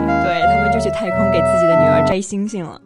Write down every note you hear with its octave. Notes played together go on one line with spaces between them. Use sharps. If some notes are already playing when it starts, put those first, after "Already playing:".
Already playing: D#2 D#3 G#3 C#4 E4
F5
D#2 D3 F#3 F5
E5
E2 B2 F#3 E5
F#2 C#3 F#3 B3 D4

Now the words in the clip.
对他们就去太空给自己的女儿摘星星了。